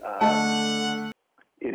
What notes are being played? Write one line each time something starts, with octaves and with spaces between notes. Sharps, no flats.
D3 A3 D#5 F#5 A5